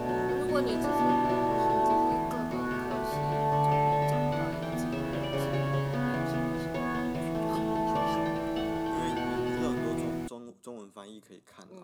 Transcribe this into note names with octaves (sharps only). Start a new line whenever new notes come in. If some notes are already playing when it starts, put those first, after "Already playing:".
Already playing: B2 A3 D4
F#3
F#3
B2
B2 E4
D4
B2
B3
G3
B2 D4 E4
A3
A3
B3 E4
E3
B3
B2 F#4
A3 G4
A3 B4
D3
A3
D3
G3 A4
D3
E5
B3
E3 F#5
E3
G5
B3
C#3 E5
G3
D5
C#3
C#3 C#5
C#3
B3
E3
B3
E3
B3 C#5
B3
E3
A3
A3
A3
E3 D5
E3
G5
E3
A3 F#5
A3
G5
B2
G5
B2 F#5
B2
F#5
B3
E3
E3